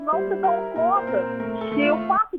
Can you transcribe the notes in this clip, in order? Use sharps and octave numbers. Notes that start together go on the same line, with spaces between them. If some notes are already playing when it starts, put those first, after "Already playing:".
Already playing: E4
G3 C5
E4 A#4
A#2 A#4
C5
C4 A#4
A3 A#4
A4
A3
F4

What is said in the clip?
não se dão conta que o fato